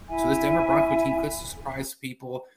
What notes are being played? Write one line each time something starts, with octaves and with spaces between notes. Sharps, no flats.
E4 E5 G#5